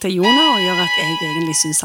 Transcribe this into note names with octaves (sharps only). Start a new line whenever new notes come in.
G#5 B5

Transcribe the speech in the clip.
til Jonah og gjør at jeg egentlig syns